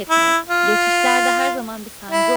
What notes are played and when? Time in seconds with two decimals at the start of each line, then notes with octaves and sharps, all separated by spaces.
0.09 E4
0.49 F4
2.11 E4